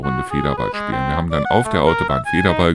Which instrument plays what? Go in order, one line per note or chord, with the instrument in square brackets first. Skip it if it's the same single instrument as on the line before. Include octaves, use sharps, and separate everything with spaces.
[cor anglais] F#4
G#4
B4
G#3
C4
D5
F#5
A3
A#4
E5
G#5
D#4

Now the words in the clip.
Runde Federball spielen. Wir haben dann auf der Autobahn Federball